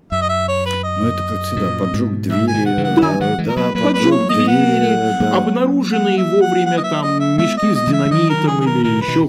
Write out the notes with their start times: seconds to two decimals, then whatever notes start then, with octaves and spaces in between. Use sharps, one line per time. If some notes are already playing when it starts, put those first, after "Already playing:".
0.12 F#2 E5
0.22 D#5
0.29 E5
0.48 C#5
0.66 B4
0.84 D#5
1.56 F#2 A#2
1.94 G#2 B2
2.29 G#2 B2 E5
2.48 G#5
2.54 B2 D#3
2.66 F#5
2.78 C#3 E3
2.84 F#5
3.02 D#3 F#3 G#5
3.20 D#3 F#3 F#5
3.38 E3 G#3
3.49 A#4
3.57 F#3 A#3 B4
3.75 F#3 A#3 B4
3.94 B4
4.11 C#5
4.30 D#5
4.47 F#5
5.20 F#3 A#3
5.93 F#5
6.18 E5
6.41 F#5
6.66 F#5
6.77 D#5
6.83 E5
7.02 D#5
7.20 E5
7.38 G#3 B3 E5
7.57 D#5
7.62 G#3 B3
7.75 D#5
7.87 E3 G#3
7.93 E5
8.05 G#3
8.11 D#3 F#3 D#5
8.30 A#4
8.47 G#4
8.61 G#4
8.66 A#4
8.84 B2 D#3 A#4
9.02 B4
9.08 B2 D#3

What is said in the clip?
ну, это, как всегда, поджог двери, да, э, да поджог, поджог двери, двери да. обнаруженные вовремя там мешки с динамитом или еще